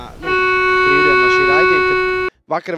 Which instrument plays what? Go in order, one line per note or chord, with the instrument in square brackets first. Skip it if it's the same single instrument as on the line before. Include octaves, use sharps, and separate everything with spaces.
[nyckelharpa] F#4